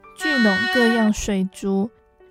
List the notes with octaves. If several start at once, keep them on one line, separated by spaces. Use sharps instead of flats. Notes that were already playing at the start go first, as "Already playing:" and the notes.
F#4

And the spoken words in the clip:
聚拢各样水族，